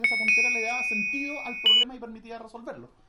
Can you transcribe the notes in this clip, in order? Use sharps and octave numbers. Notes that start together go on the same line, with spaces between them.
C#7
D#7
F#7